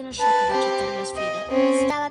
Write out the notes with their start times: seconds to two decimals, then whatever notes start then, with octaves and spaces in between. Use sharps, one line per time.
0.19 B4 A5
0.51 C4 G4
1.16 D#5
1.51 C4 C#4